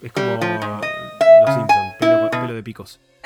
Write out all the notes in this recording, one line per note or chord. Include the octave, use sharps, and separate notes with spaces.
G3
F3
G#2
D#5
E5
C#3
G#5
E4
B2